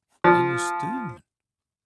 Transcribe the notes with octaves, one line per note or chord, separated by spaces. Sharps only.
F3